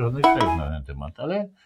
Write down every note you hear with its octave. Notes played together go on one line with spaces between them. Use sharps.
E4 F#5
E4
G#5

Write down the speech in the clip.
żadnych krajów na ten temat, ale